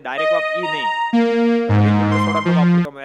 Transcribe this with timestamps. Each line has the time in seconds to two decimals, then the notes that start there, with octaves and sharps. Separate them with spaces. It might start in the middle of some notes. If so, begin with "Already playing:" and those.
0.17 D#5
0.63 A#5
1.13 A#3
1.69 G#2
2.11 C6
2.45 F3